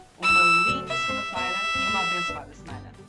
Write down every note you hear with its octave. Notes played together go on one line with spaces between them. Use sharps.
E6
E5
E5